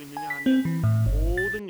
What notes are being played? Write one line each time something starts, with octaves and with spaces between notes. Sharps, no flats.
G#5
B6
C4
E3
A2
G1
A6